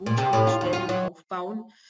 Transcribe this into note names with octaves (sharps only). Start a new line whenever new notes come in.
A#2
C3
A2
F4
D#2
F4
F#3